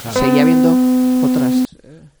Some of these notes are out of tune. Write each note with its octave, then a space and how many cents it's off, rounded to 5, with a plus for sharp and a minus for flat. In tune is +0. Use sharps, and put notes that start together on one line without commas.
B3 +45